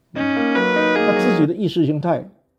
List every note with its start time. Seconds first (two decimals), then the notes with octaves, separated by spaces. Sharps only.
0.16 C#4 D#4
0.36 A#3
0.55 F#3 B4
0.76 D#4
0.96 A#3 G#4
1.16 F#3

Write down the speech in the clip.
嗯，他自己的意识形态